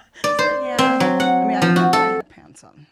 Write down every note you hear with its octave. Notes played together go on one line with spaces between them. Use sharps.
D5
C5
C4
F#3
F#5
F3
F#4
A4